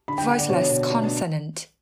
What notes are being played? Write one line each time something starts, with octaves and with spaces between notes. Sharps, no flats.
D3 B5
G5
D3 F#5
D5
B2 C#5
B2
D4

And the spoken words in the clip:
voiceless consonant,